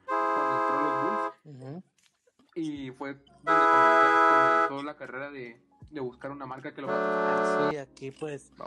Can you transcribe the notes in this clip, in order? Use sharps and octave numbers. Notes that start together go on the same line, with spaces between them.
E4 G#4 C5
E4 G#4 B4 E5
F#3 A3 D4